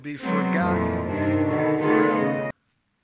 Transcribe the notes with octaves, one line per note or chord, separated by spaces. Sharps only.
F#3 G#3 B3 C4
F2 A#2 E3 F3
G2 C3 D#3 D4
B2 D3 D#3
D#3 A3 B3 F4 G#4 A4
C#3 D#5